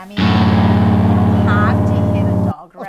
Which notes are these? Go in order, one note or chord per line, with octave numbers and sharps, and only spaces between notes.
F#2 A2